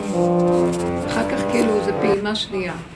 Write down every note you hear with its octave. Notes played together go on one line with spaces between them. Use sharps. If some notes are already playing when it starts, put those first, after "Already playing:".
Already playing: G2
F3
F2
F2
G2
D3 F3